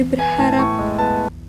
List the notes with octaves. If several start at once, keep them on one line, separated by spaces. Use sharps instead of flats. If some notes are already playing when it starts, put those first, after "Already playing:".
B3 G#5
A2 A5
A2 C#6
G#3
B3 A5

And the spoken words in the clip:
berharap.